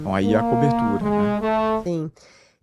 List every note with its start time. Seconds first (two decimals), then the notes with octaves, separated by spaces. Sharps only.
0.24 A#3
1.01 G#3
1.41 A3